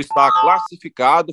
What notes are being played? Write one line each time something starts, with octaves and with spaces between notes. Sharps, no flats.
A5
C#6
E6
D#6
A5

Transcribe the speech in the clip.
está classificado.